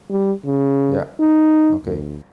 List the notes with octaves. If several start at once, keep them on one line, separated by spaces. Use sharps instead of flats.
G3
C#3
D#4
D2